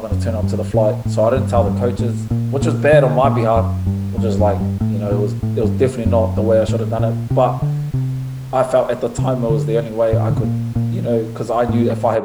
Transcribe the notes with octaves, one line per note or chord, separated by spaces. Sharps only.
F#2
G2
A#2
A2
G2
F#2
G2
A2
A#2
A#2
D3
A#2
F#2
G2
G2
F#2
G2
A2
A#2
A2
G2
F#2
G2
A2
A#2
C3
D3
C3
C3
D3
A2
D3
C3
A#2
A#2
A2